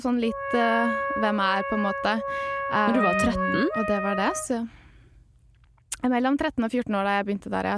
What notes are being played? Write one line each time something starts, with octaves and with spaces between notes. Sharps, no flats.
C#5
C#5
C#5
D#5
C#5
D#5